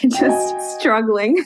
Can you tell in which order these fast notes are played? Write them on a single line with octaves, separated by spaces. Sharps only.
G5 F#4 D#5 G#5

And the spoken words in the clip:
just struggling.